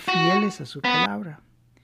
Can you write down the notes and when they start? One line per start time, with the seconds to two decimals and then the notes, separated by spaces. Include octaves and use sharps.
0.08 F#4
0.84 B3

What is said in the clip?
fieles a su palabra.